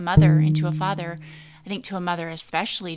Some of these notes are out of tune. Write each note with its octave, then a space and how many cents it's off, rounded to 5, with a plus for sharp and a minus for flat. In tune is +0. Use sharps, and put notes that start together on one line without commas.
D#3 -15